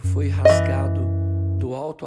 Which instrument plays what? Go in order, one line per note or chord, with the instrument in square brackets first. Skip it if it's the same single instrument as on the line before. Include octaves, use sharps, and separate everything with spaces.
[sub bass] F#2
[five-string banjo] E3 D#5